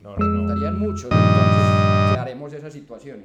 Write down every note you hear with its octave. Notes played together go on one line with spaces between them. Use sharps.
F2 G#3 E6
G2 A#2 D#3 F3 D#5